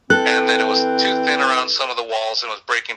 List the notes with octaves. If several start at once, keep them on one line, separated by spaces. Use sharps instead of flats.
E3 C4 A4 F#6